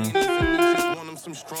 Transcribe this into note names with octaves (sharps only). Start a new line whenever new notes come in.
G4
F4
E4
F4
F4